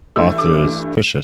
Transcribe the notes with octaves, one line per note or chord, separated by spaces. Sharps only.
G2 E3 A3 E6
D6
G2 E3 A3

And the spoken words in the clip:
author is Trisha.